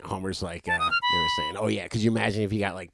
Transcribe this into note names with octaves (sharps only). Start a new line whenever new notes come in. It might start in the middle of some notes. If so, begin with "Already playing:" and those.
A5
D#6
F6
B5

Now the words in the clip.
Homer's like, uh, they were saying, "Oh yeah, could you imagine if you got like